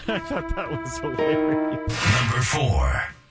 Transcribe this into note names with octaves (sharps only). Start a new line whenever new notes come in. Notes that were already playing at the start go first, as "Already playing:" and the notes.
E4
D#3 D#4 A#4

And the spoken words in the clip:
I thought that was hilarious. Number four.